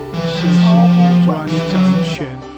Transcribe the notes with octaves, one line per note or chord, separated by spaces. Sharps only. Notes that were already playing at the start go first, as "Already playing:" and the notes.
E3
F3
E3
F#3
E3